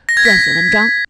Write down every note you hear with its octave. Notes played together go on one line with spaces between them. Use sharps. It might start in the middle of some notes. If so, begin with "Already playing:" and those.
A#6
G#6
B6